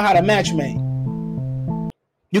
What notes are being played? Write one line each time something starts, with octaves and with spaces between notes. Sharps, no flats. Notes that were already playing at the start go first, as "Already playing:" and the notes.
C#3
E3 A3
C3
E3 A3
C3
E3 A3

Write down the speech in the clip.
how to match make. You